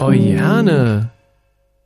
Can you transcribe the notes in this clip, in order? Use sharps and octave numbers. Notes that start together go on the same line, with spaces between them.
D#3 G3 C#4